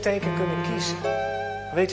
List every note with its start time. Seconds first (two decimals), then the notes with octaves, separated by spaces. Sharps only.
0.23 E3 F3
1.04 G#4 C#5 E5 G5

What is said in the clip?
teken kunnen kiezen. Weet